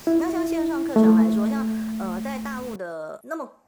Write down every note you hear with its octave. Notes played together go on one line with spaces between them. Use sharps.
E4
A3